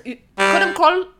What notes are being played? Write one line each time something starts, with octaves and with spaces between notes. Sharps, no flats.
G3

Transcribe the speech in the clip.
קודם כל,